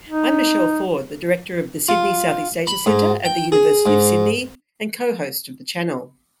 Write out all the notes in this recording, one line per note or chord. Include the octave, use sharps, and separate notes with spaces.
D#4
F4
B5
G#2
G5
G#4
G#2